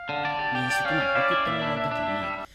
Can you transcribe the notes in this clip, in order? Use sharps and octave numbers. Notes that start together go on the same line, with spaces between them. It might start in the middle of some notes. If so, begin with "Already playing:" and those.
Already playing: F5
D3
D5 A5
G4
G4 G5
D5
C#4 F5
C#4
E4 D5
E4
A#2 E5
D4
D4 E5
D4
G3
G3